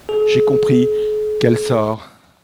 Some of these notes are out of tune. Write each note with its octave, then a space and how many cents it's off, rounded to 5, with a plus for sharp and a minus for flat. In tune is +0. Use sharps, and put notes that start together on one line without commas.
G#4 +45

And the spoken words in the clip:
j'ai compris quel sort